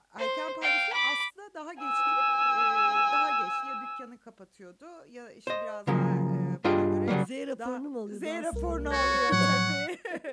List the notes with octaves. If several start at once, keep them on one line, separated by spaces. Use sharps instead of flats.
C5
F5 G5
B5 D6
G#5 E6
C5 D#5
C#3 F3 F#3 A#3
G2 D4 F4 G#4 D#5 G5
C#3 F#3 G3 A#3
C2 A#4
F#4 C#5
A2 F3 F#3 F#5